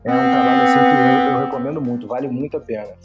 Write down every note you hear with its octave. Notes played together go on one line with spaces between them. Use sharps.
B3 C4